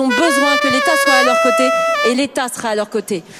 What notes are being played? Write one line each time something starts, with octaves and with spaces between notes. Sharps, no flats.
B4
B4
C#5
D5
D5
C#5
C#5
E5
D5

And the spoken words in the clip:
ont besoin que l'État soit à leur côté et l'État sera à leur côté.